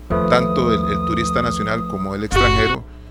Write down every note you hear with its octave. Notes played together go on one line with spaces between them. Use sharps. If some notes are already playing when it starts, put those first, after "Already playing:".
D#2 F3 A3 B4 D#6
F#1 F#4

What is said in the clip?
tanto el, turista nacional como el extranjero